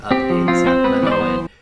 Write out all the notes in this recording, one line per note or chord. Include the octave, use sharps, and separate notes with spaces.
C4 G4
F3
C4 F4
C4 C5
B3 B4
E3 D5
C5
B3